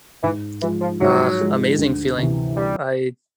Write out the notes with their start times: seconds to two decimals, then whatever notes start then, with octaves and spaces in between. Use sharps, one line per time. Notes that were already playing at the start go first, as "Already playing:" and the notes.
0.23 G#2 E3
0.62 E3 F3 G#3
0.81 F3
1.01 G#2 F#3
1.40 F3 G#3
1.79 D2
2.18 C3 E3
2.57 G3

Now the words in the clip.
Uh, amazing feeling. I